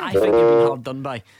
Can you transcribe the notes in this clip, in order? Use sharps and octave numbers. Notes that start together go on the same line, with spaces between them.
G2
A2
G#2
A#2